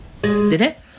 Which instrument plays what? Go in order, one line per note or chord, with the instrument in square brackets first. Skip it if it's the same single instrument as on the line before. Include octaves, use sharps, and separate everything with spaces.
[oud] G#3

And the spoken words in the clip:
でね